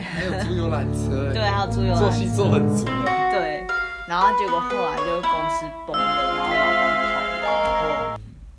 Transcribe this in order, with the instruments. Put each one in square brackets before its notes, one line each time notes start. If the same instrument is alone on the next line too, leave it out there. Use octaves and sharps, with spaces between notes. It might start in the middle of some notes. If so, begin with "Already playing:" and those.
[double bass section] D2 A2
A1 A#3
G#2 B2 D3 G#3
[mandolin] C4
F#4
F5
B4
B3
B4
C#5
E4
[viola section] G#3 C4 F5 [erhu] F4 [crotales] E6
[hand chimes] E5 B6
[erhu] A#4 [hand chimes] D#5 G#5 C#6